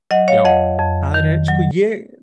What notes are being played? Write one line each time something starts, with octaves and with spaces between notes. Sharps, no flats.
F#3 D#5 F#5
C#5 F5
F2 D#5 F#5
F2
D#3
F#3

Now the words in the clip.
já, það er, sko ég,